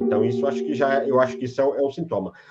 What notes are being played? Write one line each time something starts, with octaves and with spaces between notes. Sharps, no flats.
A#3 F#4 G4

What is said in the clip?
Então, isso acho que já, eu acho que isso é, é um sintoma.